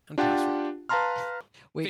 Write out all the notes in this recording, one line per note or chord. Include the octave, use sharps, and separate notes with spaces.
D4 F4 G4 F#5 G5 A5
B4 F5 A5 A#5 C6 F6